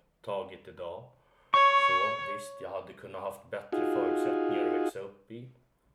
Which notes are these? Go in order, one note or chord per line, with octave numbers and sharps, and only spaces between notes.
C#5 C#6
D#4 F4 F#4 G#4